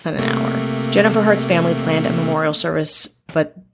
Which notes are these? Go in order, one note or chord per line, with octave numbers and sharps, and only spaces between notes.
C3 A3 A#3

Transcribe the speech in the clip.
than an hour. Jennifer Hart's family planned a memorial service, but